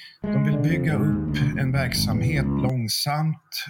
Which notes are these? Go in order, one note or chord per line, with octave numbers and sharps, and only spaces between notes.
G#3
D3
F2
G#2
D#2
D2
F1
F1
G#1
E2
C#2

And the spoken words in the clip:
de vill bygga upp en verksamhet långsamt.